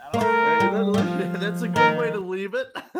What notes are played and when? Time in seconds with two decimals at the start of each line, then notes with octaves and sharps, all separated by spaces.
0.14 A#3
0.21 A3 A#4
0.60 G3
0.94 G3
0.98 F3
1.76 D#3 A#4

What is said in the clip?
I don't. Hey, let- let- That's a good way to leave it.